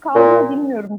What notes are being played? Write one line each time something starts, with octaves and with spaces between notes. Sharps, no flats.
A#2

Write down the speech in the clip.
kaldı mı bilmiyorum.